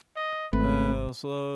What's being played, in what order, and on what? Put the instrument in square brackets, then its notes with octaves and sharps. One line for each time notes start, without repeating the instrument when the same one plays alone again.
[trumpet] D#5
[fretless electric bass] G#1 [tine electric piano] A3 C4 [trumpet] B4